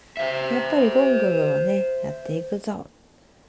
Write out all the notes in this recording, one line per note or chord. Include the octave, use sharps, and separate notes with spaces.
C5 E5